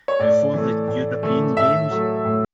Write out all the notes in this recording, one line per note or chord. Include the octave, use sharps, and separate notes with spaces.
C#5
A2 D5
E3 A3
A2
E3 A3
A2 E5
F#3 A3
A2